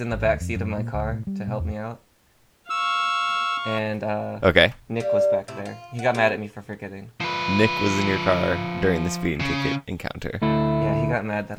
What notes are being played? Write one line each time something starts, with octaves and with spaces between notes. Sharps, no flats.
G#1
D2
F2
F#2
A#2
C#2
A2
G3
B2
E2
F5 C#6 E6
G3 A#3
A2 C3 E4
F4
F#5
B3 G4 B4
F3 B4
C#3
D2 A3 E4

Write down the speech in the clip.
in the back seat of my car to help me out. And uh, Okay. Nick was back there. He got mad at me for forgetting. Nick was in your car during the speeding ticket encounter. Yeah, he got mad that